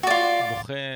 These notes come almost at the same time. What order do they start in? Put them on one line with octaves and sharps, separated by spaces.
F#4 D5 F4